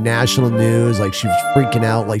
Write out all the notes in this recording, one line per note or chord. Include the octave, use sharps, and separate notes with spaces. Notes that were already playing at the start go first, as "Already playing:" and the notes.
Already playing: G3 D4
D5
C5
D5
D#3 A#3 D4 F5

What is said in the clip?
national news, like she was freaking out, like